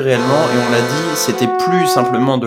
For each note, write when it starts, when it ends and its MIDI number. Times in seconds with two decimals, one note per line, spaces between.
0.12 0.99 47
0.12 1.50 53
0.12 1.50 57
0.12 1.50 59
1.33 2.28 66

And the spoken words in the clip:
réellement, et on l'a dit, c'était plus simplement de